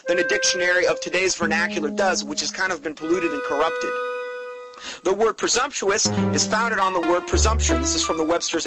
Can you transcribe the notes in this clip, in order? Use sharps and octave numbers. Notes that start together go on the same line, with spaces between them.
C5
G#3
B4 D#6
G#2
G3
A#5
F4
D2
E4
D6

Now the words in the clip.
than a dictionary of today's vernacular does, which has kind of been polluted and corrupted. The word presumptuous is founded on the word presumption. This is from the Webster's